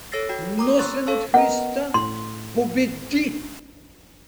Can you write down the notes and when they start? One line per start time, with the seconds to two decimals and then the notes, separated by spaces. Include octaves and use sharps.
0.12 A4 C#5 E6 A6 A#6 C7
0.29 F#4 G5
0.58 A#4 A#5 D6 D#6
0.79 C6 C#6 E6 F#6 A6
1.07 A4 F5 A5 C#6 E6
1.34 B3 A#4 D#5 F#5
1.94 A2 C6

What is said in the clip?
носен от Христа, победи